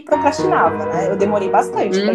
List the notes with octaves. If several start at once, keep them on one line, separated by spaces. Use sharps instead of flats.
F#2 A#5
D#5
D#3 A#3 B4
A#4
G#2 B4
B4
E3 A#3
B4
G#2 A#4
F#3 A#3
B2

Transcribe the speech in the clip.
procrastinava, né? Eu demorei bastante para